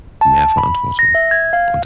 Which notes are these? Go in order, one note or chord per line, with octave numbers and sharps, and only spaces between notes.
A5
B5
A#6
E5
G#6
F5